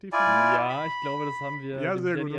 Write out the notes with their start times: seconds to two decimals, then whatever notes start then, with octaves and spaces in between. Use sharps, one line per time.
0.13 E4 F4 D5 G#5
0.69 B5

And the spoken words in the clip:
definiert? Ja, ich glaube, das haben wir Ja, sehr gut, okay.